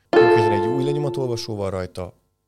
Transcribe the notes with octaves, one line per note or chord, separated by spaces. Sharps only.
F4 A4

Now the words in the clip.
konkrétan egy új lenyomatolvasóval rajta,